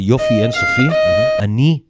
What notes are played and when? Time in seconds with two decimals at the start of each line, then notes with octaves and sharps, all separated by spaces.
0.19 D#5
0.55 F5
0.90 D#5